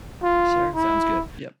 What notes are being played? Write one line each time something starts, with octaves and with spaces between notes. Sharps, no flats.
F4
E4